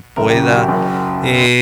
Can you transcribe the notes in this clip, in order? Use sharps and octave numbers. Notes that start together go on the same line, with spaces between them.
F#1 A#4
C#3 G4
F#4
F#2 G4
F#1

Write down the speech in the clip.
pueda